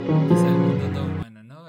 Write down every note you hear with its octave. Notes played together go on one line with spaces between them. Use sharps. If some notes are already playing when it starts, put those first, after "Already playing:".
Already playing: A#2 F#3 C#4 G#4 B4
D#3
F3
F#2 D#3 F#3